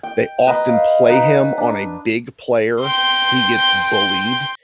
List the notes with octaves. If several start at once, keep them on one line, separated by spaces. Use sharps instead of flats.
G5
B4 D#5 A#5
F5
D#4 B4
D4
G5 C6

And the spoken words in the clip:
They often play him on a big player. He gets bullied.